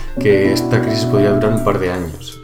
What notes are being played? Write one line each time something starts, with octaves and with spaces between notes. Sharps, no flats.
B2 C#4
D4
B2 E4
F#4
B2 F#4
E5
B2
E5
B2 E5